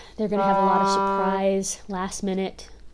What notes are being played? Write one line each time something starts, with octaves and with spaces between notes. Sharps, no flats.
G3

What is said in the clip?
they're going to have a lot of surprise, last minute